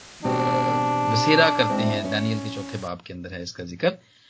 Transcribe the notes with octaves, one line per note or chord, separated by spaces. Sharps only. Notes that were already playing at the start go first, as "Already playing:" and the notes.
B2 C4 D4 G4
G#3 C4 E4
C#4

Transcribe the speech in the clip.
बसेरा करते हैं, दानियल के चौथे बाब के अंदर है इसका ज़िक्र,